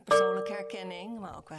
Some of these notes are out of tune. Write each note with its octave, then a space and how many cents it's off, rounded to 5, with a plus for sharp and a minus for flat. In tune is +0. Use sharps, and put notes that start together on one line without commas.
A#4 -30 D5 +0 D6 +0